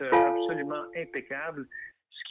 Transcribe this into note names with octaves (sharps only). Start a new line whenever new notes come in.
F4 A4 C#5 F5 G#5 A5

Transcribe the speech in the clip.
absolument impeccable. Ce